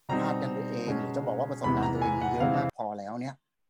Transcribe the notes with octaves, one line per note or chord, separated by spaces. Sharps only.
B2 G3 C4 D#4 A#5
B2 G#3 C#4
E2 C3 E3 G#3 B3 B5
A#5
G#5
F#5
C3 E3 G#3 C4 F5